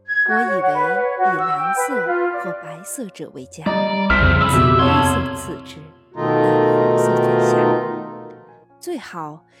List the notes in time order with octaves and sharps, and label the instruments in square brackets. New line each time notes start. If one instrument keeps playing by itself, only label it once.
[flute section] G#6
F#4
C#5
F#5
B4
C#5
F#4
E6
G5
B4
F4
D5
[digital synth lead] G3 [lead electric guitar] D5 [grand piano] D#5 A#5
[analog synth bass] C2 [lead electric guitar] E3 C4 [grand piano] F6 B6
[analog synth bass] F2 [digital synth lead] C#3
[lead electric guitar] A#2 B5 [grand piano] E6
[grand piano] B2 [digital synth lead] G4 [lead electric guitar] E5
[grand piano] C2 C#5 [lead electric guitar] A5 C6 [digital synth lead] G#6
[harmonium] B2 D#3 A3 D#4 F4 A#4